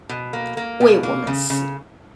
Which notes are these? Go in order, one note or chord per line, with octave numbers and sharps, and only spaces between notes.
B2
A#3
A#3
B2
A#3
C#3
C#3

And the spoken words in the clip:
为我们死，